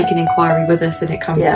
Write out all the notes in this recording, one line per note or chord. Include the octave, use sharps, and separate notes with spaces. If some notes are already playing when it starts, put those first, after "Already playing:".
F#5
F#5
E5